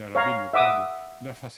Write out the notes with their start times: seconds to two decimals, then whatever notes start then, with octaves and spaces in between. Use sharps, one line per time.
0.15 C#5 F5 A#5
0.53 E5 F#5 D6 D#6